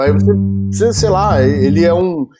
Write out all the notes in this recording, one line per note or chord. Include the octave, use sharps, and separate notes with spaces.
G2
D2
G#2
G2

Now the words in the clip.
Aí você, você, sei lá, ele é um.